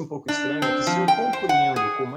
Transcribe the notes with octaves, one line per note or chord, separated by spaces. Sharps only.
D4
C4
F3
G5
C5
F#5
G#4